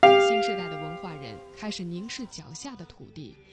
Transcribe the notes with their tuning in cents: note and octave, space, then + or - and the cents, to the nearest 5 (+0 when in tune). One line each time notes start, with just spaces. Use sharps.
G4 +15 F5 +0